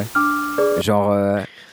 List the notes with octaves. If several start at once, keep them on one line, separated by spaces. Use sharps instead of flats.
D4 D6 F6
G#4 B4 D5